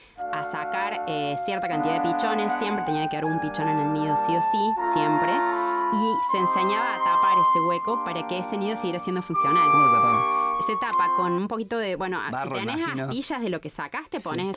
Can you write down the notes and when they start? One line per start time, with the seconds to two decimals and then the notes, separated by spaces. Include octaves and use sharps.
0.18 A3 D4 F#4 F5
0.95 F5
1.71 G#3 B3 D4
2.48 F#5
2.86 G5
3.24 G3 A#3 D4 G#5
3.62 A5
4.01 A5
4.77 A3 C#4 F4 A#5
5.53 B5
6.29 C4 D#4 G4 C6
7.82 A#3 D4 G4 D6
9.35 A#3 D4 G4 D6
10.12 C#6
10.88 C4 F4 C6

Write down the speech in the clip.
a sacar eh, cierta cantidad de pichones, siempre tenía que quedar un pichón en el nido sí o sí, siempre y se enseñaba a tapar ese hueco para que ese nido siguiera siendo funcional. ¿Cómo lo tapaban? Se tapa con un poquito de, bueno, barro, si tenés de lo que sacaste, pones